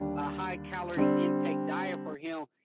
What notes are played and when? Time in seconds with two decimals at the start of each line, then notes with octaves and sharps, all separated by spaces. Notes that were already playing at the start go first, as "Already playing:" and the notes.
Already playing: D#2 D3 G3 D4
0.97 D3 G3 C4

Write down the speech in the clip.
a high calorie intake diet for him.